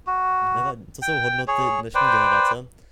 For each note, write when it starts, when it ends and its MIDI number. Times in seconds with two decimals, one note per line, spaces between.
0.07 0.70 66
1.02 1.41 79
1.48 1.80 68
1.48 1.80 73
1.95 2.52 71
1.95 2.52 72
1.95 2.52 74
1.95 2.52 79